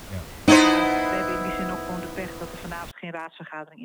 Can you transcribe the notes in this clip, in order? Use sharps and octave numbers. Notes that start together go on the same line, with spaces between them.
B3 D#4 E4 C5